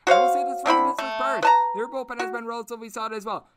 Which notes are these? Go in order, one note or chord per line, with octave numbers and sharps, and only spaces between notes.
F#4 C5 C#5 F5
D3 C4 E4 B5
A3
B4 A5 A#5
F#4